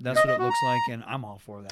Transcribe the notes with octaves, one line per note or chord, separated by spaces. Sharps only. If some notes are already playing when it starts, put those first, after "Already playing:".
D#5
D#5
F#4
A#5